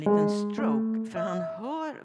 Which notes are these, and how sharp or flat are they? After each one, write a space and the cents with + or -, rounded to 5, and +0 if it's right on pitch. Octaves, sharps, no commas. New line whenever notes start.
G#3 -10
A3 +15
E5 -25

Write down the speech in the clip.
liten stroke. För han hör